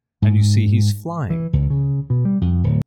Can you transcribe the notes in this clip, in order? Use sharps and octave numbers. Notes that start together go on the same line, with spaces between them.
G#2
E3
C#2
C#3
B2
G3
F2
D1